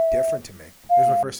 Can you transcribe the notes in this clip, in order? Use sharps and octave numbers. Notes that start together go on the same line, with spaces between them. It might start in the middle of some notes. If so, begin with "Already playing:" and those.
Already playing: E5
F5